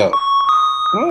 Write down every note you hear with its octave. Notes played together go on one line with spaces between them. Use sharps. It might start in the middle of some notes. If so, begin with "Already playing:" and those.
C#6
D#6